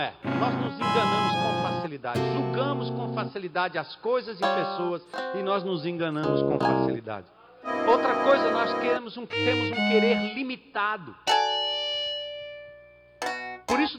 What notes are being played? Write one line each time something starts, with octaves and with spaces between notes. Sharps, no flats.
G#2 C3 C#4
B1 G2 G#5 B5 C6 E6
F3
C3 A#3 F#4 A4
G3 F4 C#5
C4 F#4 C5
C#2 G#3
C2 G#3 A#3 G#5
G2 B2 A#3 C4 E4 D#5
G#2 A#4
G#3 F#5
F#4 A4 D5 G#5
B2 F#4
B2 G#4 C6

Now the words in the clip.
é. Nós nos enganamos com facilidade, julgamos com facilidade as coisas e pessoas e nós nos enganamos com facilidade. Outra coisa, nós queremos um, temos um querer limitado. Por isso